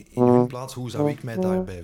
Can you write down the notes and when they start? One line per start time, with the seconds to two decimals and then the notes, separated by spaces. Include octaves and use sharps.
0.17 B2
0.96 D3
1.36 F#3